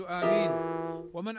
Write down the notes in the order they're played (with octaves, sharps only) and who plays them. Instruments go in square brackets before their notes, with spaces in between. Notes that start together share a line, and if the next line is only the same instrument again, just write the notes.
[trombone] E3 [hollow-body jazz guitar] F4 A#4 D#5 [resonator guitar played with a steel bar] G4 G#4 E5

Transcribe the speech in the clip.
آمين. ومن